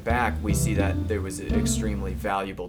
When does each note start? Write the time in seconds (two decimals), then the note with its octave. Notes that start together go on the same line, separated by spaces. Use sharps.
0.10 D#2
0.49 C2 C3 E3
0.75 F2 D4
1.49 C2 A3 A#3